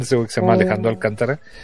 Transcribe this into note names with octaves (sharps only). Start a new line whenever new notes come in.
F#3